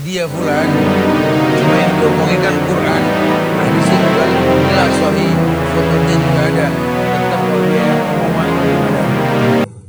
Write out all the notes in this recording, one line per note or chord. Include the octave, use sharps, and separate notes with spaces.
F#2 D3 G3 B3 D#4
C3 D#3 F#3 A#3 D#4
F2 D3 F#3
A2 E3 G3 B3 D#4
D#3 F#3 A3 C4 E4
F2 C3 D#3 G3 C4
E2 C#3 E3
E2 C#3 E3
B2 F#3 B3
D#3 F#3 A#3
E2 C#3 F3 G#3
C3 D#3 G3 A#3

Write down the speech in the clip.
dia fulan. Cuma yang diomongin kan Quran, hadisnya juga jelas sahih, footnote-nya juga ada. Tetap kalau dia yang ngomong nggak ada begitu.